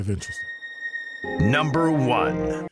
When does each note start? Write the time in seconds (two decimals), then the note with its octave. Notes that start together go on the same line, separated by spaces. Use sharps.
0.20 A#6
1.24 D3 C4 G#4
1.72 D#3 D#4
2.17 F3 A#4